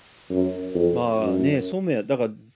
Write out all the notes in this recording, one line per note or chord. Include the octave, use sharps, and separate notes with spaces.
F#2
F2
F#2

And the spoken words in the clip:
まあね、そうめだから